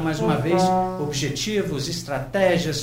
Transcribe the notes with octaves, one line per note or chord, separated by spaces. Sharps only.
A3
F#3